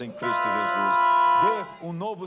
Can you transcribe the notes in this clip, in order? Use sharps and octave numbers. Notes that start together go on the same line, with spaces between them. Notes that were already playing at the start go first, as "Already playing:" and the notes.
F4 B4 E5 B5 F6